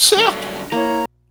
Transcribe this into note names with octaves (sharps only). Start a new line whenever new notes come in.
G2 D3 F#3
A#3 E4 C#5 A#5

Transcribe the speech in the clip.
certo.